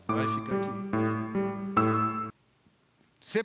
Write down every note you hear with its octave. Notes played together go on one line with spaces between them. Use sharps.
A2 D6
G3
A2
G3
A2 E6